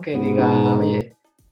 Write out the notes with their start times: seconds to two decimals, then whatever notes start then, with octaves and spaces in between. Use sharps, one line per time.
0.14 G#2 B3
0.39 D#4
0.64 B4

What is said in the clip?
Que diga, oye,